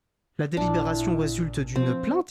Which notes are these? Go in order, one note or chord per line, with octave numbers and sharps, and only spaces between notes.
A1 A#2 D4 E4
F3 C4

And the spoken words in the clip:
La délibération résulte d'une plainte